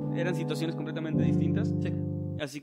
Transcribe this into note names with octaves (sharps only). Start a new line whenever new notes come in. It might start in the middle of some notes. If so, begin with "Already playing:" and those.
Already playing: D3 G#3 B3 D4
G2 D3 F3